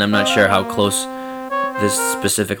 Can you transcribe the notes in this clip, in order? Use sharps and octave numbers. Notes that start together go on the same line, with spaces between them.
C4 D#5
F5
A#3 F5
C4
C4 C#5
C5
A#4